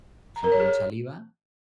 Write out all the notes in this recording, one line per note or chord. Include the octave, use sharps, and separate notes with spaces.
A#5
A#4
C#5
G#4